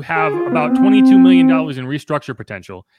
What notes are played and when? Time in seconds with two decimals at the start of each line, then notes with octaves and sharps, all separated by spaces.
0.16 G#4
0.34 F4
0.52 B3
0.70 C4